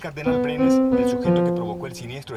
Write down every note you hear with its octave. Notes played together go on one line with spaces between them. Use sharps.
B3
C4
B3
F3